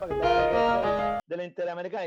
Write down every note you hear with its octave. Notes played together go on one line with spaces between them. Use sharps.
G#4
F4 A#4
D#5
A#3 D#5
D#5
G#3 D5
F5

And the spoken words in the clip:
para que te haga el coach de la Interamericana.